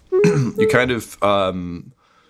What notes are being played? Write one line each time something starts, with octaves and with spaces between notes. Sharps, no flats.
F#4
G#4
A4